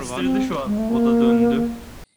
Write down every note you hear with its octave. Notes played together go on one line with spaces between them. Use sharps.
C4
G#3
A3
A#3